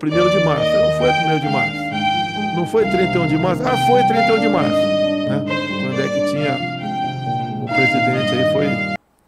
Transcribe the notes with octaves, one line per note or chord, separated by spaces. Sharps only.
D#2 D5
D#3
A#3 D#5
D#2
D#2 G5
D#3
G#3 F5
D4
G#2 G5
F3
G#3
D#4
C2 F5
C3
D#3
A#3
C3 G5
G3
A#3 F5
D4
G#2 D#5
G3
D4
G#2
D3 C5
G3
A#3 D5
D4
C3 F5
F3
G#3 G5
C3
A#2
G#3
D#4 F5
A#2
G2 D#5
D#3
G3 F5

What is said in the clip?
1 de março. Eu falei, não foi 1 de março. Não foi 31 de março? Ah, foi 31 de março. Né? Quando é que tinha o presidente aí foi